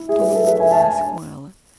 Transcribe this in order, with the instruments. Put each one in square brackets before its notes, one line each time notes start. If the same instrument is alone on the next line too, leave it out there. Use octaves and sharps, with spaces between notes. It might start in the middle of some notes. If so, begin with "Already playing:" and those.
Already playing: [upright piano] E4
[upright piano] G#4 [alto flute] E5
[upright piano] B4
A4
B4
G#5
A5
G#5